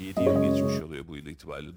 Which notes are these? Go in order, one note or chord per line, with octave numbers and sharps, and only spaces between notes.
F#2 D#5
C#5
C#3 G#3 D#5
F#2
C#3 G#3